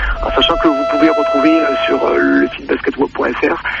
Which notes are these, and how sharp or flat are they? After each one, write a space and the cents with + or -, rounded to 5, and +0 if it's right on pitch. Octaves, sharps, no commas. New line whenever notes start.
E5 +15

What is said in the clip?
en sachant que vous pouvez retrouver euh, sur le site basketweb.fr